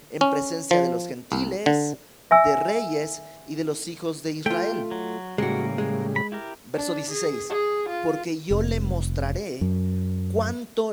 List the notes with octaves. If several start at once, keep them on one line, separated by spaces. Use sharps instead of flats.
C#4
F3
C2
D3
E5 G#5 E6
A3 F4 G5
F#3
A2 C#3 E3 G3 G#3 A#3 F#4 A#4
G#3
B5
E4 G4 A#4
D4
G#4
G#4
F4
F1
F#2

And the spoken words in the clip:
en presencia de los gentiles, de reyes y de los hijos de Israel. Verso 16, porque yo le mostraré cuánto